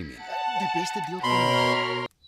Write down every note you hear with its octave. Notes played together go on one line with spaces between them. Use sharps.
F#5 A5
B2 A#4 C#5 B5 C6 F6